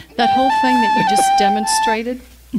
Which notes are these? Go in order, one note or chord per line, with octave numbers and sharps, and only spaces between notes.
G5
A5
G5
A5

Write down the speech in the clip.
That whole thing that you just demonstrated